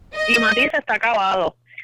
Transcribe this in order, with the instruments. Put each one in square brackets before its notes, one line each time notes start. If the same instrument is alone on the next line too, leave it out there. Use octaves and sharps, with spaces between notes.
[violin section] D#5